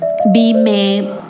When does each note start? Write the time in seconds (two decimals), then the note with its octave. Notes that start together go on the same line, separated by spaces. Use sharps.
0.02 D5 E5
0.20 D#5 F5
0.37 D5 E5
0.54 C5 D5